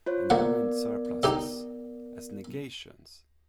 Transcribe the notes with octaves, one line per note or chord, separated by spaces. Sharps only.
F4 C5 C#5
A#3 B3 A#4 D5 F#5
D#4 G4 D#5